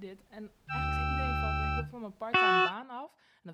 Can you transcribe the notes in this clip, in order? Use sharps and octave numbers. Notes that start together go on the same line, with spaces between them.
D2 G5 E6
F#4 E6 F#6 A6